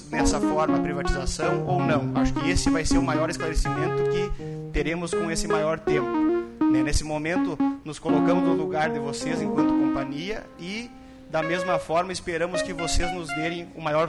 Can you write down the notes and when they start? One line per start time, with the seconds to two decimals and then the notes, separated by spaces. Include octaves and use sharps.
0.13 A#3
0.19 C#4
0.30 G#3
0.43 D#4
0.49 F#3
0.68 F3 C#4
1.05 F#4
1.42 D#3 F4
1.67 C#3
1.79 C#4
1.86 A#2
1.92 C3
2.16 C4
2.36 D#4
2.41 C#4
2.66 C#4
2.91 C3 C#4
3.15 D#4
3.28 C3
3.40 G#4
3.65 C#3 G#4
3.76 F#4
3.87 G#4
4.39 D#3
4.76 F3
5.13 G#3 G#4
5.50 G#4
5.87 A#3 F#4
6.01 F4
6.14 D#4
6.29 F4
6.61 D#4
7.36 C#4
7.60 C#4
8.09 F3 C#4
8.46 F#3
8.84 A#3
9.21 C4
9.29 A#3
9.37 G#3
9.45 A#3
9.58 C4 D#4
11.42 C#5
12.54 C#4 D#5
12.79 F5
13.03 F#5
13.29 F5